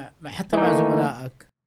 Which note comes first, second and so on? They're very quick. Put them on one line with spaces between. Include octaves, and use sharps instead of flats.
E3 D#4 A#3 A3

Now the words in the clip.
مع- حتى مع زملائك